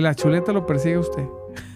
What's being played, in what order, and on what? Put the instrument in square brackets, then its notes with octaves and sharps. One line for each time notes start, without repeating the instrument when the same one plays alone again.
[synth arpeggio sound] F#4 G#4 C5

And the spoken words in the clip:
la chuleta lo persiga usted.